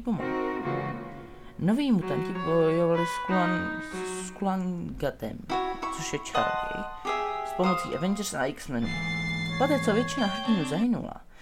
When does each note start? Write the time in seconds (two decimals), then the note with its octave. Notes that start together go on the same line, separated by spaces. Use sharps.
0.18 C4 D#4 F#4 A#4
0.63 C#3 E3 G#3 A#3 F4 F#4
2.01 F#3
2.37 C#5
2.95 B4
3.29 D#4
3.92 F#3
5.50 E4 F#4 C#5
5.82 E4 C#6
6.34 D#5 F#5 A5 C6
7.05 G4 G#4 E5
7.63 C5 F5 D#6
8.82 G#2 E3 A6 C7
9.50 C#5
10.17 G5
10.46 C4 D4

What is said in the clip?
pomohli. Noví mutanti bojovali s, Kulan, s Kulangatem, což je čaroděj, s pomocí Avengers a X-Menů. Poté, co většina hrdinů zahynula,